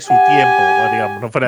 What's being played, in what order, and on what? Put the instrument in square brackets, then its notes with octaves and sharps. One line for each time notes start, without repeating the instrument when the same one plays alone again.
[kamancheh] G4 G#5 [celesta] F#5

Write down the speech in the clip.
su tiempo, digamos, no fuera